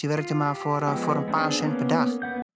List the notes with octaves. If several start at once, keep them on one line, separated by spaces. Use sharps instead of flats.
F4
G4
F3 G#3 B3 G5 E6
B3 C4 D4 G#4
A#3 B3 C#4
B3 F#5 G6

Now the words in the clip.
die werkten maar voor, eh, voor een paar cent per dag.